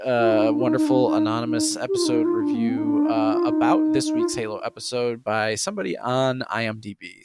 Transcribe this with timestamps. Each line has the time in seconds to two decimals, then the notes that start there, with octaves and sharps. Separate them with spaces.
0.19 F4
0.32 D#4
0.46 D4
0.60 F4
0.65 D#4
0.78 D#4
0.86 D4
1.05 D#4
1.46 D#4
1.88 G4
1.96 F4
2.05 D#4
2.25 F4
2.40 D4
2.55 A#3
2.69 C4
2.77 D#4
2.84 D4
3.04 D#4
3.15 D4
3.33 F4
3.45 D#4
4.04 D#4
4.19 F4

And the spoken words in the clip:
a wonderful anonymous episode review uh, about this week's Halo episode by somebody on IMDb.